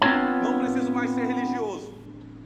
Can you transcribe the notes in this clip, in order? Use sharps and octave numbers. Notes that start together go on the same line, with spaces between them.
B3 C4 D4 F4 C#5 A5